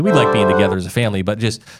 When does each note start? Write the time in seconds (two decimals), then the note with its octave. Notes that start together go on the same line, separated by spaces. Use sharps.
0.06 D3 G3 C5 E5
0.24 D5
0.38 E5
0.51 F#5